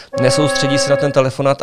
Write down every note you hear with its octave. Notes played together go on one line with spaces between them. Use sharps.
C4 C#5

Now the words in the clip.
nesoustředí se na ten telefonát